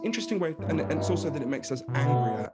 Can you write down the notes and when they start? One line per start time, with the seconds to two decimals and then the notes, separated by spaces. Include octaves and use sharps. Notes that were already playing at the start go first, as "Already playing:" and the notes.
Already playing: E4
0.59 G2
0.67 A2
0.74 G2
0.96 D#4
1.02 E4
1.88 B2
1.99 B3
2.10 A3
2.16 B3
2.21 A3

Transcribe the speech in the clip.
interesting way, and, and it's also that it makes us angrier.